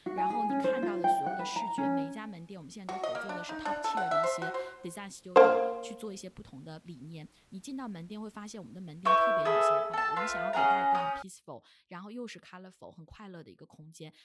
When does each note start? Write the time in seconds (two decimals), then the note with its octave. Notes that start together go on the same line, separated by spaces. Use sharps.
0.06 F#4
0.17 G#5
0.30 G#4
0.49 C#4
0.64 C5
0.82 F4
1.04 G5
1.26 F#5
1.39 B4
1.56 A#5
1.78 C#4
2.89 F#4
3.03 D#5
3.15 A#3
3.29 D4
3.49 D#4
3.65 D4
3.84 A4
3.97 F#5
4.11 E5
4.24 C5
4.42 F#4
4.54 C5
5.36 A#3 C5
9.05 E4 B4 C#6 G6
9.45 G#4 A4 B4 E5
9.93 A4 A5
10.16 A3 F4 B4
10.53 C#4 G#4 F#5 A#5
10.95 C#4 D#6 G6